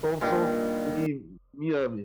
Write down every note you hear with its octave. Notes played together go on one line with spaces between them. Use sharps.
G2 A#2 D#3